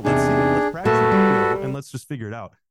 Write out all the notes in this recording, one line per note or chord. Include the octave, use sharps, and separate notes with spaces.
E2 C3 D4 D#4 G#4
A#2 A3 F#4 A4 B4 A5
G3